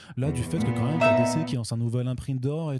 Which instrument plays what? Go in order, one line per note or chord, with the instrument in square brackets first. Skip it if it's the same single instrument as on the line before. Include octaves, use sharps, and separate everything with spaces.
[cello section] E2
A#2 B3
[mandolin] D#4 E5 A#5